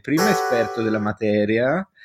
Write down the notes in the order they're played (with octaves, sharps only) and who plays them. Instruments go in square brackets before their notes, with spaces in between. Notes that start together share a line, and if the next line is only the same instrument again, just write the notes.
[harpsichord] F#4 G4 A4 B4 C#5